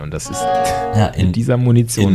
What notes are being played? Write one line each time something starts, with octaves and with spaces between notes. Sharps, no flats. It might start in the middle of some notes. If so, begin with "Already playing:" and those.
C#4
F#4
A#3
G#4
A#3